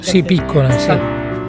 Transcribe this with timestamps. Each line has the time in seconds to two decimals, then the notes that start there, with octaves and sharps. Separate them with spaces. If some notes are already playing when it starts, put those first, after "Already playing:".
Already playing: D#4
0.09 C2
0.38 C2
0.69 C2 D4
1.00 A#2
1.30 F#3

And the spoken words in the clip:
cioè Sì, piccole, sì.